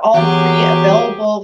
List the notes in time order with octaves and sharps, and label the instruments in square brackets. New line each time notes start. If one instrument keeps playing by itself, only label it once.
[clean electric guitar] E2 [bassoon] F#3 [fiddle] G4 G#4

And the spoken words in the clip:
all free, available